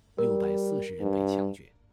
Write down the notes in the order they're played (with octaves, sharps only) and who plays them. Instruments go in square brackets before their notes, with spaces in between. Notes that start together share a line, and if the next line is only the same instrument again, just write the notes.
[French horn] G3 [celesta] A#4
[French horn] G2